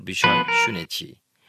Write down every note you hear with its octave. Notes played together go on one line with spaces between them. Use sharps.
F3 B3 B4
A#4